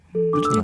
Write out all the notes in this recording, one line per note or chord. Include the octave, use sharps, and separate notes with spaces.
A4
D4 D6
E6